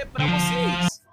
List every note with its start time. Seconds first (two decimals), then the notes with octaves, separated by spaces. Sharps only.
0.19 D3
0.28 F3